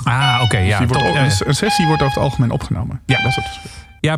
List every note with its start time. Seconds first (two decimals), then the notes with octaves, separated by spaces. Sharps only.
0.21 F#5
0.93 G#5
1.65 G#5
3.09 G5